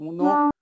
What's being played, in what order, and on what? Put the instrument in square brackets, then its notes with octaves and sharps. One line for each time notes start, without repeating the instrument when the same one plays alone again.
[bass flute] D4